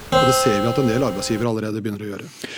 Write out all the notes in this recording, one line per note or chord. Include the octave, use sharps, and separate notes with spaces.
C4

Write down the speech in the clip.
og det ser vi at en del arbeidsgivere allerede begynner å gjøre.